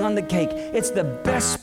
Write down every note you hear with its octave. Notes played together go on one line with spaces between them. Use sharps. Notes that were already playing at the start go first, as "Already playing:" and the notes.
Already playing: D#4
D#4
B3
E2